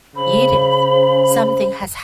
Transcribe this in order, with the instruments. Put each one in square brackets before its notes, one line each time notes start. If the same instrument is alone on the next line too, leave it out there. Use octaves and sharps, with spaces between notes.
[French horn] C#3 [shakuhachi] C5 [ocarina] B5